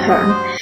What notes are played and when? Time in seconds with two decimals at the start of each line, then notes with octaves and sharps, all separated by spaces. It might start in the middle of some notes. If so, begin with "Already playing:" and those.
Already playing: A1 G2 F#3 C4 F#4
0.08 D#5
0.29 C5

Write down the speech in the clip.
hören.